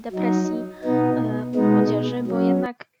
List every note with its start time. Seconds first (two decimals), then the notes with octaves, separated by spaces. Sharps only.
0.11 F#3 D#4
0.84 B2 B3 D#4
1.55 B2 G#3 B3 D#4
2.27 F#3 C#4